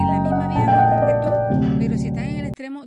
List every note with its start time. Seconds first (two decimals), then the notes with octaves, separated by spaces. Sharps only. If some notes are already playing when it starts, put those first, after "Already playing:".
Already playing: F#1 F#2 F#3 G5 A#5
0.09 D#5
0.25 D#5
0.32 F#5
0.55 A#1 A#2 A3 A5
0.68 G5
0.73 D#5
0.79 F#5
0.92 D#5
1.02 D5
1.26 D5
1.50 D2 C3 F#3